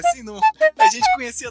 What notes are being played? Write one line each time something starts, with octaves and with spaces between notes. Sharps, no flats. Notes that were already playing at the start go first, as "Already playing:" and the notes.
F5
A5
D#5
A5
A5
F#5